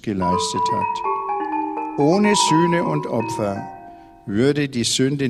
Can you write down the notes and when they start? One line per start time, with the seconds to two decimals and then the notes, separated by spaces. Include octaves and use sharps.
0.22 B5
0.32 A4 C6
0.56 B5
0.69 F4
0.81 A#5
1.04 G4 A5
1.29 G#5
1.40 D#4
1.52 A5
1.77 A#4 A5
2.00 G#5
2.12 F#4
2.25 A#5
2.33 B5
2.40 A#5
2.48 A#4 B5
2.85 F#4
3.20 E4 A#5
3.44 F5
3.56 C#4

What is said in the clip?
geleistet hat. Ohne Sühne und Opfer würde die Sünde